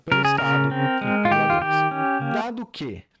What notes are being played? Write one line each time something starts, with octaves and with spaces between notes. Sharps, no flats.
C#3 A#4
G#4
C#3 A#4
C4
G#3
F4
D#3 G4
F4
D#3 G4
C#4
A#3